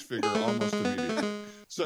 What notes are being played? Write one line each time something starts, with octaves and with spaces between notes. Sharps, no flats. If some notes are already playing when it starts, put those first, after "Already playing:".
G#4
A3
G#3
G#3
G#3
B3
B3
A3
G#3